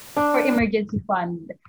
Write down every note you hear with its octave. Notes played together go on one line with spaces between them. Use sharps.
D4